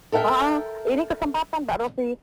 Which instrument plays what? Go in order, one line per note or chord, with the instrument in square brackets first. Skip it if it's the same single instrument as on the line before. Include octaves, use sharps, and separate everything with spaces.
[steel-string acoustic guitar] A4 A#4 E5 F#5 G5